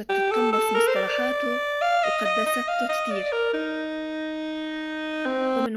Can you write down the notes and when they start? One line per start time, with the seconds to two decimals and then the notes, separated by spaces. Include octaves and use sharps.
0.09 G4
0.31 A4
0.53 A4
0.74 A#4
0.87 C5
0.96 D5
1.82 F5
2.03 D#5
2.25 D#5
2.46 D#5
2.68 F5
2.89 D#5
3.11 D5
3.32 A#4
3.54 D#4
5.26 C4